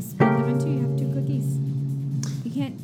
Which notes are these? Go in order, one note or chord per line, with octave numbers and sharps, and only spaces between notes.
C#3 A3 A#3 C#4 G4 A#4